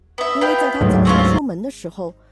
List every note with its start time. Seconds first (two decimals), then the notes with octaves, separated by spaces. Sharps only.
0.18 B3 E5
0.41 B3 F4 G5
0.81 D2 G#2 F#3
1.05 C4 C#4 F4